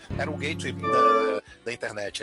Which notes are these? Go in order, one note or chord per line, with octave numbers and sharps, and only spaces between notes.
G2 C#3 F3
A3 C4 D4 E4 C#5 D5 D6